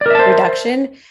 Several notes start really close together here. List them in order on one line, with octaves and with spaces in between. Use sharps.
D5 A#4 E5 A5 C5